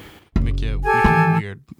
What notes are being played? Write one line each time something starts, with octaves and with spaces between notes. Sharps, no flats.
F#1
G4 A4 G#5
D#3 E3